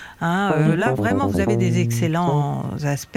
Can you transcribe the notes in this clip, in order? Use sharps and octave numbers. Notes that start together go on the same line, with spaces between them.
D#3
C3
G#2
G2
G2
F2
A#2
C#3
D3